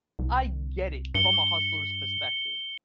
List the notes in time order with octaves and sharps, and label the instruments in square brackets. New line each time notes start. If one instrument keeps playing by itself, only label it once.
[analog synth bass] C2
[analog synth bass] G2 [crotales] C#7 G7